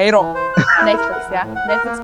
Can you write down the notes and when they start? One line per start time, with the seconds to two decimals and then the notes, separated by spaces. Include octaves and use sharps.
0.18 E3
0.35 C5
0.54 F#6
0.78 E4
0.97 A#4
1.12 F#5
1.28 F3
1.42 A2
1.55 F#5
1.68 A#4
1.85 A#3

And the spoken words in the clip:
eiro. Netflix, jā. Netflix